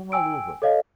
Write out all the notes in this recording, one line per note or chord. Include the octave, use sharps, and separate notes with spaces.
G5 G#5 E6 D7
A4 C#5 D#5 F5